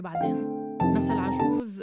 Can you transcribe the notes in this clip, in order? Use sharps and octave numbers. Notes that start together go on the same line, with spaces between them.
F5
D3 A3 C4 G5
F2 C3 D#3 A5
A#5
A#5
D3 A3 D4 A5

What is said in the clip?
بعدين. بس العجوز